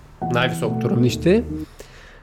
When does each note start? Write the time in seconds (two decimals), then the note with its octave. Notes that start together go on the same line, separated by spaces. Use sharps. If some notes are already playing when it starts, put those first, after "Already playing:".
0.22 E2 F#5
0.65 B2 A3
1.08 D#2
1.49 D#3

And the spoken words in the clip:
най-високото равнище.